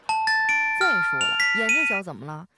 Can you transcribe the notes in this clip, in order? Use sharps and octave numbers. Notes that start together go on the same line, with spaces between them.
A5
A6
D7
F6
F7
B6
D#7